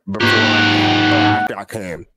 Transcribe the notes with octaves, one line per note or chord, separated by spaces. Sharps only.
G#2 A#3 F4 G4 F#6
F#5